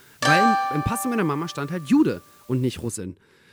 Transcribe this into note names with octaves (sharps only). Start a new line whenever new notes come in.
D5 G5